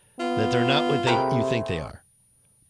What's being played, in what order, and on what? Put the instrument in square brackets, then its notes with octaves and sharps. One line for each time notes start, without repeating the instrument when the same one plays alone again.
[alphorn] B3 [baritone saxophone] F4
[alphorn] C3 [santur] A3 C4 G#4 [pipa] A#4 B4 G5